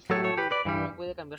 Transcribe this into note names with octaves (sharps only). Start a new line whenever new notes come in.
A2 F#3 A3 A4 C#5
A4 C#5
G4 B4
B4 D5
G2 E3 G3